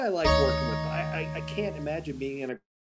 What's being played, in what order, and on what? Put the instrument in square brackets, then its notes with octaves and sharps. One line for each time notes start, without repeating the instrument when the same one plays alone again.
[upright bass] D2 D#3 [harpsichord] D#4 C#5